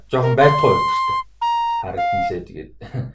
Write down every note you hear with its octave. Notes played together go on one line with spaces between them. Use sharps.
A#4
C6
A#5
F5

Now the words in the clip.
Жохон байтугай уйтгартай. Харагдан лээ тэгээд